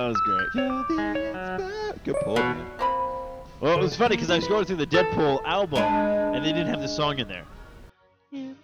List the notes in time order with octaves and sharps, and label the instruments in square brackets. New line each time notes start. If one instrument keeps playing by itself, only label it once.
[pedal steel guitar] E6
G6
C#5
D6
G#3
C#5
F#3
[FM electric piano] C#5 D5
[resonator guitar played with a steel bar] B2
[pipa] A#3 C4 B5
[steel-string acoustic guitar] D3
D5
A#3
E4
B4
[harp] A4
[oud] G#3 D4 B4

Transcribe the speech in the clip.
that was great. You're the Good pull, man. Well, it was funny because I was going through the Deadpool album and they didn't have the song in there. In